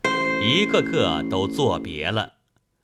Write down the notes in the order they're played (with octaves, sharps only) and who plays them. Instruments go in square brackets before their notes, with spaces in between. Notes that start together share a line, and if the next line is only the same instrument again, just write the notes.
[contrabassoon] A1 [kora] C5 [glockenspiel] C7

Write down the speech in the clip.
一个个都作别了。